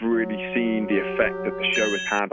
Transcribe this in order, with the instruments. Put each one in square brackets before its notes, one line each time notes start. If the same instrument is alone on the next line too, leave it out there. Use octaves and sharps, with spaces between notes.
[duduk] F#3
[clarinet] G4
[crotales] G#6 E7 G7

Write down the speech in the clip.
really seen the effect that the show has had